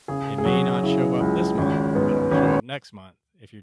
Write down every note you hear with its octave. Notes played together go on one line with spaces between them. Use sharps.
C#3 G#4
G#4
F#3 F#4
C#3 E4
C#2
G#1 C#4
G#2 B3
G#1 C#4